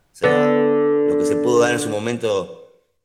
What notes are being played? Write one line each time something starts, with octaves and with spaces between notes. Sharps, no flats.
D3 B3